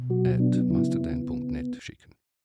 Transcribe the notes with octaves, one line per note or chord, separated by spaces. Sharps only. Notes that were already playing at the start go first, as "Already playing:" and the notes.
Already playing: B2
F#3 F#4
B3 D4
C#3 E4
B3